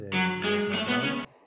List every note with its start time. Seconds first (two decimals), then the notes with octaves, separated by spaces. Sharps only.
0.13 F#3
0.44 G#3
0.74 A3
0.88 B3
1.03 C#4